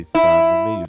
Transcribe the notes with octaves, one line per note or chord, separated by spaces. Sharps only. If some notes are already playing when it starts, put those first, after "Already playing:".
E4